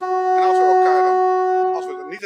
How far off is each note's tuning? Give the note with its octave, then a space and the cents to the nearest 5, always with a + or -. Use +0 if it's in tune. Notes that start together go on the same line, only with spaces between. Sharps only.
F#4 +0